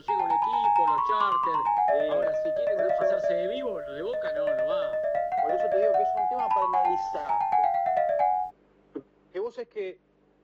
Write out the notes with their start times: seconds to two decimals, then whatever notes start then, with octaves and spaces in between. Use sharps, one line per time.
0.08 G#5 A#5
0.19 G5 A5
0.30 G#5 A#5
0.42 A5 B5
0.53 G#5 A#5
0.64 G#5 A#5
0.76 G#5 A#5
0.87 A#5 C6
0.98 B5 C#6
1.09 B5 C#6
1.20 C6 D6
1.32 C6 D6
1.43 B5 C#6
1.54 A#5 C6
1.65 G#5 A#5
1.77 F#5 G#5
1.88 D5 E5
2.00 D#5
2.11 D5
2.23 D#5
2.34 D#5
2.45 D#5
2.56 D5
2.67 D#5
2.79 D5 E5
2.89 D#5 F5
3.01 D5 E5
3.12 D#5
3.24 D5 E5
4.13 D#5
4.25 D#5
4.36 D5
4.47 D#5
4.59 D#5
4.70 D5
4.82 D#5
4.93 D#5
5.04 D5 E5
5.15 D#5 F5
5.32 F#5
5.38 F5 G5
5.49 D#5 F5
5.60 D#5 F5
5.72 D5 E5
5.82 D5 E5
5.94 E5 F#5
6.17 F#5 G#5
6.39 G5 A5
6.51 A5 B5
6.62 B5 C#6
6.73 F#5 G#5
6.85 G5 A5
7.29 G#5 A#5
7.41 G5 A5
7.52 F#5 G#5
7.64 F5 G5
7.74 F5 G5
7.86 E5 F#5
7.97 D#5 F5
8.09 D5 E5
8.19 F#5 G#5